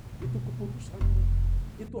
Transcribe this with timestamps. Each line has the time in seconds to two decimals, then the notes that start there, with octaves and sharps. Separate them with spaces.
0.22 B2
1.01 F1